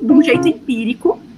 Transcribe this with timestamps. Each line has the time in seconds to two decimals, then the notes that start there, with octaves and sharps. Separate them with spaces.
0.10 E4
0.33 C#3 F4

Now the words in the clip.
de um jeito empírico,